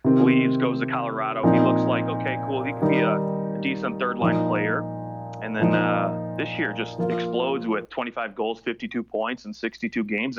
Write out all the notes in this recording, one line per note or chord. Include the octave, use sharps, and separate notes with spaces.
C3 D#3 C4
A#2 F3 C4 D#4
D#3 G3 D#4
A#2 F3 D#4
A#2 F3 D#4
F3 A#3 F4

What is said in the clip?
leaves, goes to Colorado. He looks like okay, cool. He could be a, a decent third line player, and then uh, this year just explodes with 25 goals, 52 points in 62 games,